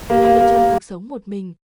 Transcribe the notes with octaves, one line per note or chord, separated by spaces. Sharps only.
A#3 G4
A#3
A#3
A#3